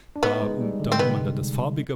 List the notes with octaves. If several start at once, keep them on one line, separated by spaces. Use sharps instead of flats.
D4
B3 D#4
G#3
G3
D3
C4
C3 B3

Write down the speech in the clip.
Da, um, damit man dann das farbige